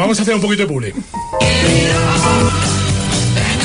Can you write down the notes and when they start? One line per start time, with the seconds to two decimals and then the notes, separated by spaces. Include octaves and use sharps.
1.14 A#5
1.33 C5 D#5 A5
1.62 B2 E3
2.23 F#1 B4 A5 B5 D6 D7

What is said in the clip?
Vamos a hacer un poquito de publi.